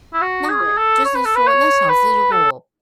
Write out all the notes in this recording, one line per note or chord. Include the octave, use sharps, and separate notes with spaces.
E4
F#4
G#4
A4
C#5
B4
A4
B4
C#5
B4
A4